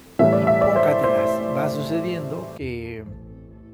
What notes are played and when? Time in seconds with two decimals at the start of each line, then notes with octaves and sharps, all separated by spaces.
0.19 A2 E3 G3 E5
0.33 D5
0.47 E5
0.61 D5
0.76 C5
1.04 C5